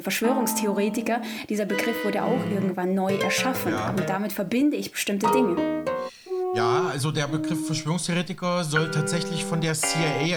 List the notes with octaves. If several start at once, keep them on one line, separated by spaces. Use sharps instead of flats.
A3 C4 D#4
D#4 B4
E3 F3 G#3
D3
C5
F#3
G2
F2
D#3
E2 A#3 A#5 D#6
D#4
F#3 C5
F#4
D#4
G3 G4 B4 F6 F#6
C#4 G4 B4 D5 F5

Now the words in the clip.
Verschwörungstheoretiker, dieser Begriff wurde auch irgendwann neu erschaffen ja. und damit verbinde ich bestimmte Dinge. Ja, also der Begriff Verschwörungstheoretiker soll tatsächlich von der CIA,